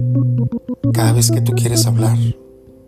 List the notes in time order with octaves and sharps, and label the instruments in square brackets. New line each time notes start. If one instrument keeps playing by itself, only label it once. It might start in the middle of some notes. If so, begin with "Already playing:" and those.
Already playing: [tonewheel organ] B2
C#4
A#3
A#3
B3
A#2 C#4
E4
D4
E4
F#4
E4
E4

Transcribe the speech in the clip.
Cada vez que tú quieres hablar,